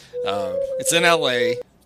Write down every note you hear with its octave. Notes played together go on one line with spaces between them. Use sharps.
B4
C5
C#5
C#5
C5
C5
B4
B4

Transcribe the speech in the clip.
Uh, it's in LA,